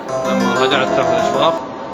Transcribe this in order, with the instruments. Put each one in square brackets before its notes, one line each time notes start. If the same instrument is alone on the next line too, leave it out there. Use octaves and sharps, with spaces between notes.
[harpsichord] C3
[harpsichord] G3 [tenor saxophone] C5
[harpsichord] F4 [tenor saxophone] A#4
[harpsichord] C4 [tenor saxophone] G4
[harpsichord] G#2 [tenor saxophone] F4
[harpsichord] E2
E2
G#3
E3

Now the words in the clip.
لما راجعت تحت الأشراف